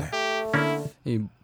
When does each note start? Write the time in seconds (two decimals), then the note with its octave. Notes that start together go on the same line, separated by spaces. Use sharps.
0.12 A3 G4
0.54 D3 A#3 C#4 E4